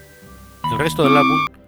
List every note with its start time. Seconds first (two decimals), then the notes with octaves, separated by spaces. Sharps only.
0.64 D#2 B5
1.04 C4 E4 C#6 D6